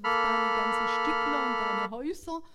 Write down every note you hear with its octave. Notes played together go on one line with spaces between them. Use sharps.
A#3 A4 B5 F6